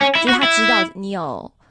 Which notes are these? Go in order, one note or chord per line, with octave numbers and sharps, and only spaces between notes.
C#4
E4
F#4
E4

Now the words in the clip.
就是他知道你有